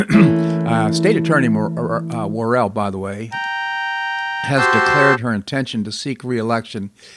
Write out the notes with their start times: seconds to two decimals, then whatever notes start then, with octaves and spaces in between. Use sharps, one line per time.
0.13 E3 A3 A#3 C#4 E4
3.32 G5 A#5
4.58 F#4 G4 C5 A5 C6 E6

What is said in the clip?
uh, State Attorney Mor- uh, Worrell, by the way, has declared her intention to seek reelection